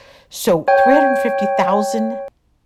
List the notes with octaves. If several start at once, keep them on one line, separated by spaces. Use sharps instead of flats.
C#5 G5